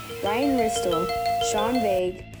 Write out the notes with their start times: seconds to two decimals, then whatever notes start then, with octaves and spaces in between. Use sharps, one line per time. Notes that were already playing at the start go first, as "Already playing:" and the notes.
Already playing: E6
0.09 A#4
0.26 A#4
0.43 F5
0.58 F5
0.76 A#4
0.92 A#4 E6
1.09 F5
1.26 F5
1.41 A#4
1.58 C5
1.75 F5